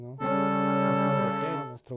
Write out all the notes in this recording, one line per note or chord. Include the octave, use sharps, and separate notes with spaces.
C#3 G3 C#4 A4